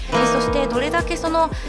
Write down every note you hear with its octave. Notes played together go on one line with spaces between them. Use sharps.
E3 A#3 D#4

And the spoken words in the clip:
そしてどれだけその、